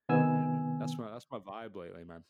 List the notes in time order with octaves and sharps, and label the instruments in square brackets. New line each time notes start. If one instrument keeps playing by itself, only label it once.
[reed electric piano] C3 D#3 B3 G#5 E6